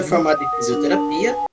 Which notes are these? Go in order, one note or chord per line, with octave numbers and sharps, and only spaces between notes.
D#6
F#5
A#4
D4
A5
B4
G#5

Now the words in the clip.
é uhum. formado em fisioterapia,